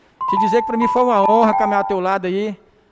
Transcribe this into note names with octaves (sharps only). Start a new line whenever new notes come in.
C6
B5
A5
B5
B5
A5
G5